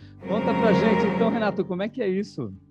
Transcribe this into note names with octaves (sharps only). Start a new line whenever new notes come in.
F2 C#3 F#3 G#3 C4 A#4